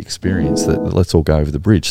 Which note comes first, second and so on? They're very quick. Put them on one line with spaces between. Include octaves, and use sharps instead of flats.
A3 B3 E3 D#3 G#3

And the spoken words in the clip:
experience that let's all go over the bridge.